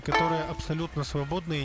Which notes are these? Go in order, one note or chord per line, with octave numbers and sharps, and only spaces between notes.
E4 A4